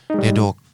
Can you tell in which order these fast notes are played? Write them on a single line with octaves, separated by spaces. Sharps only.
D#4 G#3 G3